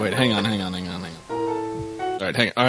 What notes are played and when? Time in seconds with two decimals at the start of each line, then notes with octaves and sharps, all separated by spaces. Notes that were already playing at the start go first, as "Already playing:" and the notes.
Already playing: F#2 D#3
0.12 C5 C6
1.29 A2 A#4 A#5
1.47 A4 A5
1.99 F#4 F#5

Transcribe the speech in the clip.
Wait, hang on, hang on, hang on, hang on. All right, hang on.